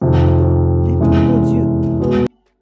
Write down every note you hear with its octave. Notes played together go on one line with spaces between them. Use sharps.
F2 C3 D#3
E2 C3 E3 G#3 C#4
B2 G#3 B3